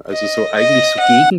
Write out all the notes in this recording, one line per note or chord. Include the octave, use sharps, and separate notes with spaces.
D#5
D#5
F#5